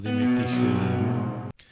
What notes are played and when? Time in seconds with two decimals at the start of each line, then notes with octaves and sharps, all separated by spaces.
0.06 B3
0.22 B2
0.36 B2
0.52 F#3
0.67 B2
0.83 B2
0.99 G#2
1.14 G#2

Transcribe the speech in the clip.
da ima i tih um,